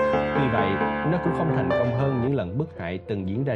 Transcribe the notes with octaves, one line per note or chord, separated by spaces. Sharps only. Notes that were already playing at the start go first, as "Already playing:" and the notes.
Already playing: D2 C5
D2
D2
D2
D2
D2
C3
C3
C3 D5
E1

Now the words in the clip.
Tuy vậy, nó cũng không thành công hơn những lần bức hại từng diễn ra